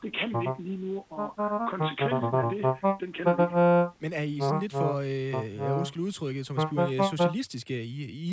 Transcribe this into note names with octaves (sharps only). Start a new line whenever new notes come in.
A#2
C3
G#3
G#3
G#3
A#3
D#3
C#3
C3
A#2
C3
A#2
C3
G3
F3
F3
F3
C#3
D#3
C#3
C3
C#3
D#3
F3
G3
F3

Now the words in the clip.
Det kan vi ikke lige nu, og konsekvensen af det, den kender vi ikke. Men er I sådan lidt for, øh, undskyld udtrykket, Thomas Bjørn, øh, socialistiske i, i